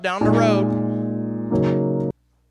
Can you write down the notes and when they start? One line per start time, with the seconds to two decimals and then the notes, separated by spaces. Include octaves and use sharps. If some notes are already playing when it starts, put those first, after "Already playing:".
0.21 A#2 G#3 D#4
1.51 C#3 F#3 A#3 D#4